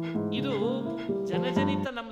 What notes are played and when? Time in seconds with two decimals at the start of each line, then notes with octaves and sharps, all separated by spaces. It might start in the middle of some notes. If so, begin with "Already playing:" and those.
Already playing: E3
0.15 G#2
0.38 C#3
0.61 A#3
0.85 E4
1.09 G3
1.33 F3
1.56 G2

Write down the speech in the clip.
ಇದು ಜನಜನಿತ ನಮ್ಮ